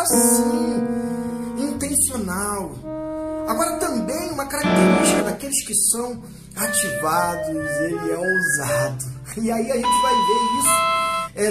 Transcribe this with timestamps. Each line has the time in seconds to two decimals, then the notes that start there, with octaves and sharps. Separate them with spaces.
0.10 A#3 B3
2.82 D#4
4.64 F3 F#3 G#3 A#3 D4 E4
6.61 D5
7.14 D#5
7.54 D5
7.91 G#4
8.22 G#6
8.67 D5
9.84 B5
10.65 E5 C6